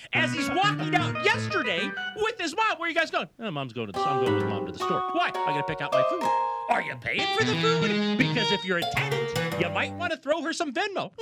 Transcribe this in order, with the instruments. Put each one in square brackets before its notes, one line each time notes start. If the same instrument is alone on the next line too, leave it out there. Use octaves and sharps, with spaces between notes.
[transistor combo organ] B2
C#4
D3
D#3
A#2
D#5
A2
D#5
B4
G3
F#5
[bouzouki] C4 G4
[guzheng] G#2 F#4 B5
F#2
[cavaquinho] F#4 F#5 C#6 D#6
F#4 A#4 C#5 A#5
C5 D#5 E5 D6
A#4 C5 G#5
[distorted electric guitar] G4
B2
E3
G#3
D#3
A#4
[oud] F5
C#3
A#3
E3
G2